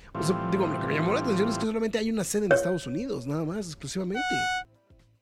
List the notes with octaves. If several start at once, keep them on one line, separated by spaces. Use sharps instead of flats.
A2 E3 G3 C4 F4
C#5
F#5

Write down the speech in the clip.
o sea, digo, lo que me llamó la atención es que solamente hay una sede en Estados Unidos, nada más, exclusivamente.